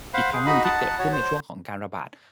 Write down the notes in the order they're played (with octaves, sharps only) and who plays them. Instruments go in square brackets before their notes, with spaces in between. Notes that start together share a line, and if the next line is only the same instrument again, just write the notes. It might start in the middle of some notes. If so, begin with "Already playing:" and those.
[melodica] C5 F5 F#5 B5
G#4
D#4 F#4 D#5 B5
F#5 A5
F#4 C#5
C5